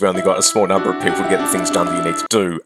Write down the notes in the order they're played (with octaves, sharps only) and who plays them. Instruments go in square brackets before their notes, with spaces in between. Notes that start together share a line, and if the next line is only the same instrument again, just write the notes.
[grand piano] E4
D4 F#4
G4
D4 F#4
E4
D4
E4
D4
E4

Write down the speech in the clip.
You've only got a small number of people to get the things done that you need to do.